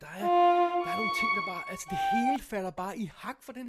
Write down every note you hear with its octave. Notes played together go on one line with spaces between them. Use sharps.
F4
C#6
G5